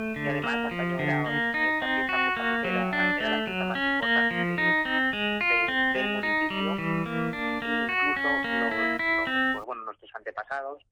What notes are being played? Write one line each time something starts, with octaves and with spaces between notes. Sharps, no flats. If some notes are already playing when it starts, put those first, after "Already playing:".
Already playing: A3
D3
A#3
F3
D3
A#3
D#4
C4
F#4
A#3
F#3
D4
A3
F#3
C#4
A#3
F3
D#4
C4
G#3
F4
C4
G#3
D#4
G3
E3
A#3
D4
A#3
F#4
C#4
A#3
E4
E4
C4